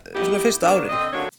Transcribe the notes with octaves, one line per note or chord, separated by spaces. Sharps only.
B3 D#4 E4 G4
F#3 A#3 B3 D4
D3 C4 D4 D#5
D3 F#3 A3 A#3 D4 C#5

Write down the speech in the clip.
svona fyrstu árin?